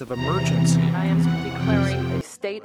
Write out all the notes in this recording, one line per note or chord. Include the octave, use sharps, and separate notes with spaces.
E2 C3 E3 A#5
F#5
F2 C3 F3 G5